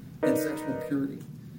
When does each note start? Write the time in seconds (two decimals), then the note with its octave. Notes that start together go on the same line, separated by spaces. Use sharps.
0.23 D#4 A#4 B4 D5